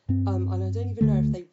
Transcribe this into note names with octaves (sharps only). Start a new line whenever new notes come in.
G2 C4
D2 D3 A3